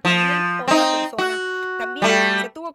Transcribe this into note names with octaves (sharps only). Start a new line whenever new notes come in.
F3
C4 D#4
F#4
G3 A3